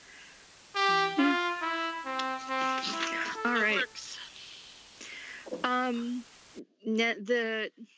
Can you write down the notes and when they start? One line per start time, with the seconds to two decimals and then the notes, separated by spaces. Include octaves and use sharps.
0.75 G4
1.19 F4
1.62 E4
2.05 C4
2.49 C4
2.92 E4
3.35 A4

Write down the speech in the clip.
Yeah. all It right. works. Um, ne- the